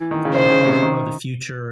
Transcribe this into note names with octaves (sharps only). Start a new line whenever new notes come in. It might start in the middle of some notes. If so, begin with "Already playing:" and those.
Already playing: E3
D#3
C#3
D#3 C5
C#3
C3
D#3